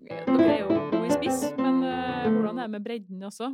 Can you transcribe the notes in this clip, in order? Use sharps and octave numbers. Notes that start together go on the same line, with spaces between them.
E3
F3 C4
E2 E4
D4
E2
E4
D3
F3 E4
E2 D4
E2 C4
D3 D4
F3 C4
F2
F2
D3
F3 A3